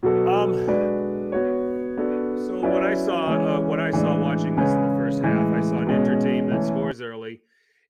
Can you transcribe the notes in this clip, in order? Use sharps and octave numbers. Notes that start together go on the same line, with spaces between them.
B2 F#3 B3 F#4 A4
G#3 D4 F#4 B4 D5
B3 F#4 C#5
B3 D4 F#4 A4
F#3 C#4 E4 B4 D5
E3 G#3 C#4
A2 E3 G#3 D4
C#3 G#3 C#4 G#4 B4
A2 E3 G#3
B2 G#3 C#4
E3 A3 C#4